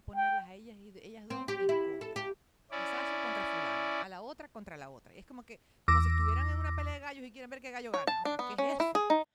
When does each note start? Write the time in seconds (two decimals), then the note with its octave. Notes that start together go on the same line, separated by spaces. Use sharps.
0.16 G5
1.30 C4
1.48 G4
1.69 E4
2.01 A4
2.16 G4
2.71 C#4 E4 D5
5.88 E2 D6 E6 A#6
7.94 C#5
8.07 A5
8.25 D4
8.39 B3
8.58 C#4
8.80 E4
8.95 G#4
9.10 D#4